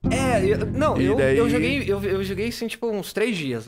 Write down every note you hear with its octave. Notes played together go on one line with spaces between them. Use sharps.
F1 G#2 F3 C4